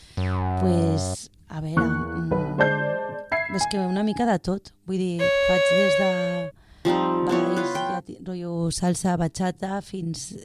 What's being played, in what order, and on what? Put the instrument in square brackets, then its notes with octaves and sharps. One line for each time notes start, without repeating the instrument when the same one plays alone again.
[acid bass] F#2
[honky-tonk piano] E2 A#3 C#6 F#6
B1 B4
G#3 C5 D5 A5 G6 C7
E5 B5 G#6 C7
G#5
[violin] C#5
[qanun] F3 G3 C4 D#4
B3 E4 C#5
F4 B4
G5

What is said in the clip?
pues, a veure, mm, és que una mica de tot. Vull dir, faig des de balls, ja, rotllo salsa, bachata, fins